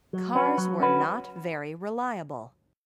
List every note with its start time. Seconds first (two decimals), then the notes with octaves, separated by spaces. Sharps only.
0.13 F#3
0.35 C#4 F#4 B4
0.58 F#3
0.80 C#4 F#4 B4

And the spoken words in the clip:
cars were not very reliable,